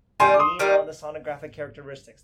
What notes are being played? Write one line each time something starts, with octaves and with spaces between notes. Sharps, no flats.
D#3 G3 A#3 G#5 C6
D6
C6 D#6
D#3 G3 A#3